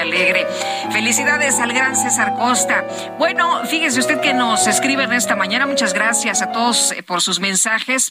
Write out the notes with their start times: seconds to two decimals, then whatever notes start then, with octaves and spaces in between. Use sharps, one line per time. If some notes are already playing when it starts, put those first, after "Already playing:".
Already playing: A2 F#3 B4 C5
0.15 F#3 C#5
0.32 D#5
0.38 D5
0.49 F#3
0.61 G5
0.83 A2 G#5
1.17 B3 A5
1.52 F#3 A5
1.75 A5
1.87 A2
1.92 G5
1.98 G#5
2.20 B3 G5
2.38 F#5
2.55 F#3 C#5
2.72 D5
2.89 F#3 E5
3.23 B3
3.36 E5
3.58 B3 F5
3.92 B2
4.01 D#5
4.09 E5
4.18 F5
4.26 F#3 F#5
4.50 F#5
4.61 B2
4.66 E5
4.73 F5
4.95 G2 E5
5.24 D#5
5.29 C#4 D5
5.63 C#4 C#5
5.87 D5
5.99 A3
6.10 G#5
6.32 A3 F#5
6.50 F5
6.67 C#4